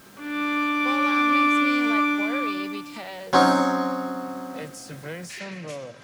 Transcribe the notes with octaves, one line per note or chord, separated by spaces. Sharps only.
D4 D6
F#3 C4 C#4 D#4